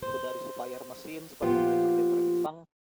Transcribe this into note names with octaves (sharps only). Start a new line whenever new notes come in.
C5
A#2 F3 B3 F4 G4